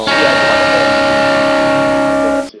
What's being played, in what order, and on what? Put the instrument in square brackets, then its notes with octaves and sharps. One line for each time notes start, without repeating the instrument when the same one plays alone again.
[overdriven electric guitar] C#4 D#4